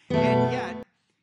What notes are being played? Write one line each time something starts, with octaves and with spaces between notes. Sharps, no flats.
B2 A3 B3